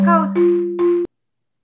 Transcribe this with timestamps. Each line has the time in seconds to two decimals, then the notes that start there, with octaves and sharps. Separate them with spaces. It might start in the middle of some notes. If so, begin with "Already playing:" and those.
Already playing: G3
0.36 F4
0.79 F4